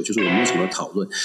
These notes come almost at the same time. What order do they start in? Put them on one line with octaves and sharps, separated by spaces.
C#5 C5 E4 B3 F#4